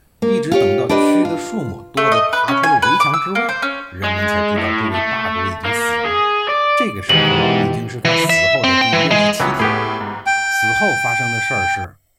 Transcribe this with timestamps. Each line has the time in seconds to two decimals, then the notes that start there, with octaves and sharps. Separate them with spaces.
0.22 A#3
0.52 F4 G4 C#5
0.89 D4 G4 B4 D5 D#5
1.25 F4
1.97 A3
2.12 D#5
2.33 B4
2.48 C#4
2.63 G#5
2.82 B4
3.00 D6
3.14 E6
3.35 A#3
3.49 C5
3.62 C#4
4.03 G#3
4.58 A2
4.95 A3
5.65 A#3
6.05 G#4
6.49 D5
7.09 E2 G#2 B2 D#3 E3 G4 F#7
8.05 E3
8.30 E5
8.64 C4
8.81 G5
8.93 E3
9.11 G#3
9.40 C#2 E3 F#3 B3
9.59 A2 B3 G4 G#4
10.01 G#2
10.26 G5